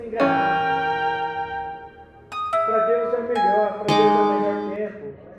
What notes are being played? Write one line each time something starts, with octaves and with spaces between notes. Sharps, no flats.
E3 C#4 A#4 G5
D#6
E4
G#5
G#3 D#4 D6